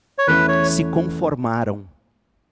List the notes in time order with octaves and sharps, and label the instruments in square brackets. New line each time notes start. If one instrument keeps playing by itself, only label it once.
[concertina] C#5
[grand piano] E2 E3 A3 C#4 E4 [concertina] B4
[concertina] C#5